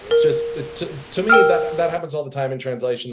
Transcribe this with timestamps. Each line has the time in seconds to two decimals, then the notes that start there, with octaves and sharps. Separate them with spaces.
0.11 A#4
1.29 A#4 G5 E6 F6